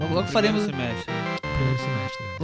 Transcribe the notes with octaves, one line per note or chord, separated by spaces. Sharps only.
F2 G5
F5
E3 G3 E5
F2 G4
A#4
E3 G3 A#4
C5
D2 C5
C3 G3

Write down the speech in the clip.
Logo, logo Primeiro faremos, semestre. O primeiro semestre. é.